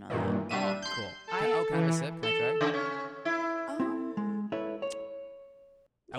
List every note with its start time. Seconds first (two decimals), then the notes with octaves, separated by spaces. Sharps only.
0.10 G2 A#2 D#3 E3
0.49 G3 D4 E5 D#7
0.82 C6 G6
1.27 A4
1.71 E3
2.23 A4
2.61 C#3
2.74 C#4
3.25 E4
3.80 C4 E4
4.17 G#3
4.52 E4 A4 B4 C#5 E5
4.82 C#5